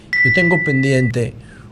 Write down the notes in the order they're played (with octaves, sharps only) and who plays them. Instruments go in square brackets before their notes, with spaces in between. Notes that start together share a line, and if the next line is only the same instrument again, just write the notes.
[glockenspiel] B6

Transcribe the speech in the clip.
Yo tengo pendiente